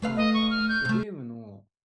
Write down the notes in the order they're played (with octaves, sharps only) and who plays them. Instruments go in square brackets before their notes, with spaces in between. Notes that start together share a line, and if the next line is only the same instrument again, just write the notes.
[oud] A3 B4 F5
[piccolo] D#5
C#6
F6
G6
[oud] C3 A3